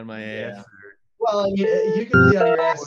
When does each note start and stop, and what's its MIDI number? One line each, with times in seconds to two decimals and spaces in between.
1.64 2.00 69
2.14 2.31 43
2.14 2.31 47
2.14 2.31 53
2.14 2.31 60
2.14 2.31 67
2.14 2.31 89
2.40 2.55 70
2.40 2.55 76
2.40 2.55 77
2.58 2.72 76
2.58 2.72 82
2.58 2.72 83